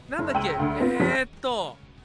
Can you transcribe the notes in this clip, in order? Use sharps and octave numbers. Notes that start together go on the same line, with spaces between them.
F#1
C#2 G5 E6 D#7 F#7
D2
B3 C4 F4
F#1 F3 C#4 G4 B6